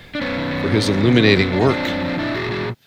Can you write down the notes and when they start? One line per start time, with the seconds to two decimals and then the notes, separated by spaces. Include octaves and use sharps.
0.15 D4
0.21 F#2 B3 C#4
0.37 D#3
0.54 F#2
0.71 G3
0.87 E2
1.03 C#3
1.20 F#3
1.36 F#3
1.53 F#2 D4
1.61 D#4
1.69 F3 C4 D4
1.85 F#2
2.02 F3
2.18 A#2 D4 E4
2.35 A#2 F#4 G#4
2.51 G3 F#4 G#4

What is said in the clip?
for His illuminating work.